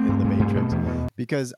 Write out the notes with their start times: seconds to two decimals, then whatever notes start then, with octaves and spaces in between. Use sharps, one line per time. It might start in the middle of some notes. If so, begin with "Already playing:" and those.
Already playing: A3 C4
0.09 G2
0.24 G2
0.39 G2
0.55 B2
0.71 E2
0.86 B2